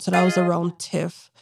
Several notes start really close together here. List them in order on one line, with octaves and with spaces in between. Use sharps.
F4 G#4 D#5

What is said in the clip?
So that was around TIFF.